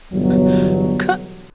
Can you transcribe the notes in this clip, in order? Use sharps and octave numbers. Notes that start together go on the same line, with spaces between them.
G1 E2 B2 F#3